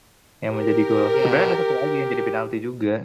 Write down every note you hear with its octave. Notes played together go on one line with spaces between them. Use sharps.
G4 A#4